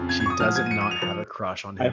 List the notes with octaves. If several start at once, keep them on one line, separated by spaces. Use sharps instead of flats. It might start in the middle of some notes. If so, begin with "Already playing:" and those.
Already playing: F2 C#3 F3
G#6
G#6
C#6
D#6
G#2 F3 F6
G#6
D#7
C#7
D#7
F7
F3 F7